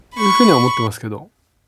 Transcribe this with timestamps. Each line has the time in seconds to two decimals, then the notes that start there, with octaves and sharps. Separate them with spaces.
0.14 B5 C#6